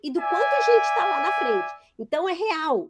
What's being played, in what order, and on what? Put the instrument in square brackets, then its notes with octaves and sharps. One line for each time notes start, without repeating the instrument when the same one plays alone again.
[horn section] D5 E5 G#5